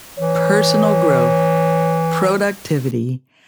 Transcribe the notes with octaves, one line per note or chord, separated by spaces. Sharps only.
E3 C#5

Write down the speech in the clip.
personal growth, productivity,